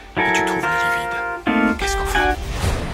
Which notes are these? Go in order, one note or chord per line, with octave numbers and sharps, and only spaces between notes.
F#3 E4 A4 A#4 G#5
F4 A#4 C5
A3 A#3 C4 D#4 F4
G4
D4 F#4 F#5 G#5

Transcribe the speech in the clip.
et tu trouves le lit vide. Qu'est-ce qu'on ferait?